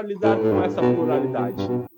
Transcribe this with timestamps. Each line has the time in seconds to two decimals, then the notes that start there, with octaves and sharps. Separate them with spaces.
0.24 A2
0.43 A2
0.52 G2
0.81 B2
1.10 C3
1.38 B2
1.58 G2
1.68 B2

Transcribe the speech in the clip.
lidar com essa pluralidade,